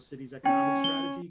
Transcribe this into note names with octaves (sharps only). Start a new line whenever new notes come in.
C#4 G5
G7